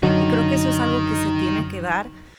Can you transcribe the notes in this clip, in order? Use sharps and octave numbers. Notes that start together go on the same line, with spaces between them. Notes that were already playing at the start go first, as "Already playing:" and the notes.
F#2 D3 D#3 F#3 D#4